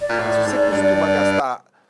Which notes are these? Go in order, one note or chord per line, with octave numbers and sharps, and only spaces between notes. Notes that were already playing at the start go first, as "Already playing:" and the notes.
Already playing: D5
A#2
A2
G#2
G2